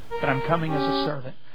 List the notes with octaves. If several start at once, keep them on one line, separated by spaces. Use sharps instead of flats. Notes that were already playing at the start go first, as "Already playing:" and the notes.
A#4
C#4 G4